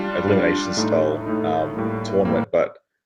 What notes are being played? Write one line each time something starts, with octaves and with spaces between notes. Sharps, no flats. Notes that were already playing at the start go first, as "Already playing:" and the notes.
Already playing: G3 D4 F4
G3 D4 F4
A2 A3 D#4
A2 A3 D#4
A2 G3 A#3
A2 G3 A#3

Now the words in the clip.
elimination style um, tournament, but